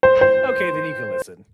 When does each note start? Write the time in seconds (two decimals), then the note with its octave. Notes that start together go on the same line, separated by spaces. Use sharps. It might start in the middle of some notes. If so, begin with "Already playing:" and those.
0.03 C5
0.21 C5